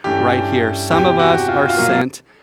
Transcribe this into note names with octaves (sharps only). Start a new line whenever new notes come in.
G2 E3 A3 C#4 G4
E2 C3 E3 G4
F#4
F4
F4
B2 F#3 A#3